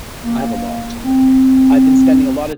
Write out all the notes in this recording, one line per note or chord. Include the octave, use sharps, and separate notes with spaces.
A#3
C4